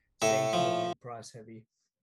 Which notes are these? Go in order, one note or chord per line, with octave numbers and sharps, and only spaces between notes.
A2 A4
F3